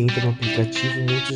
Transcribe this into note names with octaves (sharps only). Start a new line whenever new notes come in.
G3
G3
C4
C#4